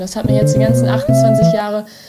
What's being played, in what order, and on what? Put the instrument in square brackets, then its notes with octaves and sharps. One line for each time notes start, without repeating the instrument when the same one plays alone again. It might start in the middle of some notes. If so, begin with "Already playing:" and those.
[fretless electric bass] B2
[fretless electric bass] C3 [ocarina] C5
[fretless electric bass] D3
C3
B2
[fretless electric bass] C3 [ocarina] E5
[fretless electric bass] E3